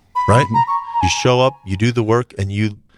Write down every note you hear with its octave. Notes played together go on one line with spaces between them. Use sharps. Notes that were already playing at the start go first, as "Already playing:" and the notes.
B5
A#5
C#6
A#5
G#5